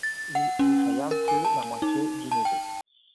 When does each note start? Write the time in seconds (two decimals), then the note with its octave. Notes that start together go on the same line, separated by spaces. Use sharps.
0.03 A6
0.35 F#5
0.59 C#4
1.11 A#4
1.28 G#5
1.45 A5
1.82 D#4
2.32 A5
2.45 G5